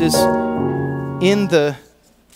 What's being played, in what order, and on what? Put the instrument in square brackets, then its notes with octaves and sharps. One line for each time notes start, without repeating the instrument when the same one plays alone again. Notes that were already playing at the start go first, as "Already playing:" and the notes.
Already playing: [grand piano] D#2 D#3 F#3
D#2 D#3 F#3 A#4 C#5
F2 C#3 F#3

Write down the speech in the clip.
is in the,